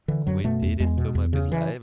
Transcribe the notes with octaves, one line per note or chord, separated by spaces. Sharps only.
D3 E3
F#2 F#3
B2 A3
E2
E2 G#3
B2
E2
C#3
E3